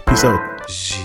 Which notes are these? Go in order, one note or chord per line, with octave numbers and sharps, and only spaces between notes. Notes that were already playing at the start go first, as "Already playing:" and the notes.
A2 F#3 C5
B4
C5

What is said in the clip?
Peace out.